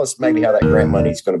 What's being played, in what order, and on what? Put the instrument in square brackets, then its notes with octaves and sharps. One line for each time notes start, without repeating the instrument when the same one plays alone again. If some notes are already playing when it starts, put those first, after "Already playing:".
[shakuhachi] D#4
C5
[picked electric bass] F1 D#2 [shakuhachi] A#4
[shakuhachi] D5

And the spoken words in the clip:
us maybe how that grant money is going